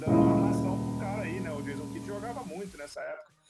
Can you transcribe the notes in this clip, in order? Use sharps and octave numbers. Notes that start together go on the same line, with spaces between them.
D#1 C#2 E4 F4 D#5 F5